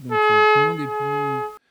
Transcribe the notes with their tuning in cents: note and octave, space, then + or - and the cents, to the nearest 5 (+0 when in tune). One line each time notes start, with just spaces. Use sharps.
G#4 +45
G#4 +35